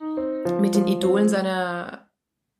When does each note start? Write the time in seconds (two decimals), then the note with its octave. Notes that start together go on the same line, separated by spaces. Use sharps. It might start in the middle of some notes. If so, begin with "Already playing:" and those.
Already playing: D#4
0.17 C4
0.45 F3
0.75 F3
1.03 C4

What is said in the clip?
mit den Idolen seiner